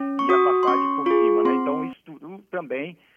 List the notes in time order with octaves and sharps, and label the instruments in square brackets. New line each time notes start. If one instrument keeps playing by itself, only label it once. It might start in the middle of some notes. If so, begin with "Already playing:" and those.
Already playing: [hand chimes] C#4
C#6
F#4 D#6
C6
C#4 C#6
F4 G#4 C#6
C4 C6